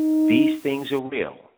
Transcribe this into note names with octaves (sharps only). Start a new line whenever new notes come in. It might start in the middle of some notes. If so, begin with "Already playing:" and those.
Already playing: D#4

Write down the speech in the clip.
These things are real,